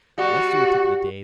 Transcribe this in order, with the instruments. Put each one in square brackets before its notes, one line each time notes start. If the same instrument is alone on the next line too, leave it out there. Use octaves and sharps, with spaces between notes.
[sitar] G3 [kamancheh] F#4